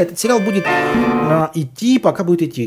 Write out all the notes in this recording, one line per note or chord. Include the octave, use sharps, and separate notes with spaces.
C5 D5 D6
B2 D3 F4 D#5 A5
A#3 B3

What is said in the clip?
Этот сериал будет а, идти, пока будет идти.